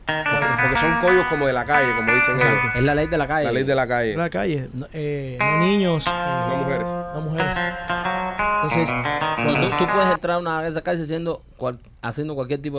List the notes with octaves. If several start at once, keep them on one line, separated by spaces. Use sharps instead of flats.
D#3
D4
A#3
B3
A#3
B3
B3
D4
B3
G#3
F3
F#3
F3
F3
F#3
G#3
A#2
B2
D3
D#3
A#2
B2
D3
G#3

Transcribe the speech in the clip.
Claro porque, que sí. porque son códigos como de la calle, como dicen Exacto. ellos. Es la ley de la calle. La ley de la calle. la calle, no, eh, no niños, eh, no mujeres. no mujeres. Wow. Entonces, Cuando- tú, tú puedes entrar a una de esas cárcel haciendo, cual- haciendo cualquier tipo